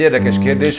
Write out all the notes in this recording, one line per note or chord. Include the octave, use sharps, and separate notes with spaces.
G2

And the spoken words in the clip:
érdekes kérdés,